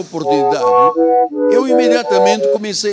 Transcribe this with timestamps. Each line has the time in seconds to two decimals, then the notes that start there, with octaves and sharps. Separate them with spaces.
0.23 G#4 C#5 F#5 A5
0.58 B4 F#5 A5 C#6
0.95 E4 B4 F#5
1.31 D4 G#4 B4
1.67 E4 B4 D5 F#5
2.03 B4 D5 F#5 A5
2.38 G#4 C#5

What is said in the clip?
oportunidade, eu imediatamente comecei